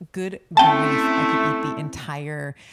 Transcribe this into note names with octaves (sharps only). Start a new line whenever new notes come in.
A3 C4 C#4 E4 G5 A5